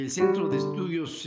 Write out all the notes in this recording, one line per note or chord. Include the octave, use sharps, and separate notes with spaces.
G3 F#4
D3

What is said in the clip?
el Centro de Estudios